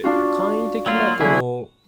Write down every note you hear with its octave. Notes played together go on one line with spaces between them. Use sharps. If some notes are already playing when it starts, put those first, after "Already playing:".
D4 F4 F#4
F#3 A#3 F4
D3 F#3 E4 G#4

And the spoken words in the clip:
えー、簡易的なこの